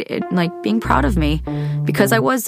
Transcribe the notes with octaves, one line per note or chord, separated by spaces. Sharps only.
F4
B1
D3
C3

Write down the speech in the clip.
in, like being proud of me because I was